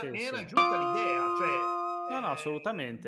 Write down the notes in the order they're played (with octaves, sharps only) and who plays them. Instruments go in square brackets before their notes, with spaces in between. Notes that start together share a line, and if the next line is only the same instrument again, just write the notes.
[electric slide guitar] F4 [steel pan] D6 [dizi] D#6